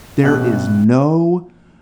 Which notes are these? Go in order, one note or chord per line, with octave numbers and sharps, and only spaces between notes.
A1 B2 G4 F#6